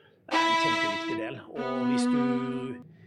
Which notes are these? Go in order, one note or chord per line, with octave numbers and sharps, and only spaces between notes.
E4
B3